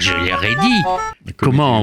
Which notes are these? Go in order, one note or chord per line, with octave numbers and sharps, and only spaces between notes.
C#4
C#5
D5
G4
G#5
F#3
A4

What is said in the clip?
je leur ai dit. Comment